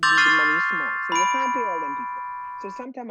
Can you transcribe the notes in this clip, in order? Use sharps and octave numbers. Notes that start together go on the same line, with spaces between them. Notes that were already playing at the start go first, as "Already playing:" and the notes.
C6 D6 E6 G6 A6 F7
C#6 F6 A6 C7 D#7
B5 D7